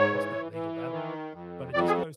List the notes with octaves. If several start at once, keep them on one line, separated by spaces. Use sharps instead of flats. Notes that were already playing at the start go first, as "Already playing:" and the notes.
Already playing: G#2 C#5
E3
E3
D#3
F2
F2 D5
G#4